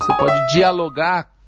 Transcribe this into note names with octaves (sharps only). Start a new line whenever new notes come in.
D#6
G#5
C#5
E5